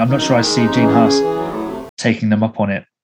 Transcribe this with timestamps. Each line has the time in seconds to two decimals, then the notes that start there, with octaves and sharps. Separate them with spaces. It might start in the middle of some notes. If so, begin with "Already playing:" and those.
0.09 D#3 D#4
0.20 F#2
0.24 D#3
0.30 A2
0.40 G#2 G#3
0.56 C3 D#4
0.72 C#3 E3
0.87 G#4
1.04 G#4
1.20 E3
1.36 F#3
1.44 G#2
1.51 A2 F#3
1.66 C3 A3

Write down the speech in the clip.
I'm not sure I see Gene Haas taking them up on it.